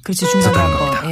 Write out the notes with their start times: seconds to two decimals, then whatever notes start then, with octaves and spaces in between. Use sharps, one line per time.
0.23 B4
0.54 C#5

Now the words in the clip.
그렇지, 중간에 있었다는 한 번. 겁니다.